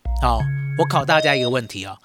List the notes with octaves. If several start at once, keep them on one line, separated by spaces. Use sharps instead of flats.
A#1
C#3
D#5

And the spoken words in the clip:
好，我考大家一个问题哦。